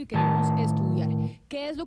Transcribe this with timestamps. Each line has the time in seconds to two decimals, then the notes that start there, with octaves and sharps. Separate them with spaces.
0.14 A2 D#3 A5